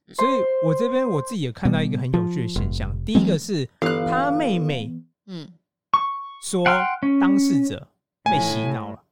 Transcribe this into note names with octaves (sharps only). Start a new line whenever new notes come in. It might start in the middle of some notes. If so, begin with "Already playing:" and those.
C5 C6
B2 G3
F3
F1
E3 F#3 G#3 C4
G1 E3 B3 F5 F#6
C#6
F#5 G5 C6 F6
C#4
A2 G#5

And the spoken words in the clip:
所以我这边我自己也看到一个很有趣的现象。第一个是他妹妹嗯说当事者被洗脑了。